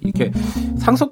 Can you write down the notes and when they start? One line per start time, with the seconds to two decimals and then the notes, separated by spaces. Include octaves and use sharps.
0.04 G3
0.14 B2 F#3 G#3
0.34 C#2 G#3 A#3
0.55 C#2 A#3 C4
0.75 B2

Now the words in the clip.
이렇게 상속